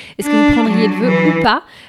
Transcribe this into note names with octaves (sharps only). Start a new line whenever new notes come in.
D4
F#3
E3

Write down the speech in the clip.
Est-ce que vous prendriez le vœu ou pas